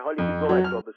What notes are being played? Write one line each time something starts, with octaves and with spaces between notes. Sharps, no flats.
F2
F#3
F6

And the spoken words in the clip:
حالی که دومش را به